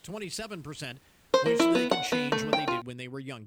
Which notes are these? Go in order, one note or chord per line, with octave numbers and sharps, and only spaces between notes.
C5
A#3
E4
B3
F#5
B3
A3
G5
F4